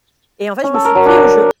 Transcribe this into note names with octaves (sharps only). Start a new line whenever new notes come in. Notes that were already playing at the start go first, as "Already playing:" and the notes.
C#4
A4
A#4
F#3
D4